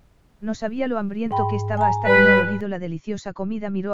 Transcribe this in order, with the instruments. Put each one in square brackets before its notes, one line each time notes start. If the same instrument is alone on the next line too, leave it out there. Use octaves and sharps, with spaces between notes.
[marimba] G#2 G5 B5
G#5 A#5
[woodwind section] G3 B4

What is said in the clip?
No sabía lo hambriento que estaba hasta que no he olido la deliciosa comida, miró